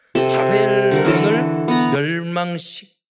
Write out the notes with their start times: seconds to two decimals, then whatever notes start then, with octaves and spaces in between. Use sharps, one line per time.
0.15 C3 A4
0.91 D3 F#4 A#4
1.05 D3 E3 A4
1.68 B3 A#5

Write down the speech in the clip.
바벨론을 멸망시